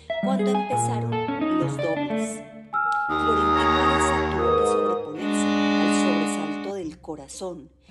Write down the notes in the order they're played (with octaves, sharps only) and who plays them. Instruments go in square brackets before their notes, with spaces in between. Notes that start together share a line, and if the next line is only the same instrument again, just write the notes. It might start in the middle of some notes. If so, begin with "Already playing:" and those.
[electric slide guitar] E5
G3
G#4
G#5
A#2
A4
C#4
D#4
C#3
D5
D4
A3
[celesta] G#5 E6 F6
[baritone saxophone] D#2 [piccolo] D#6
[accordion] C#5 A#5
[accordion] G#2 [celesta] A#4 B4 [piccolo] D#6
[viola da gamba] G#3 D4 F#4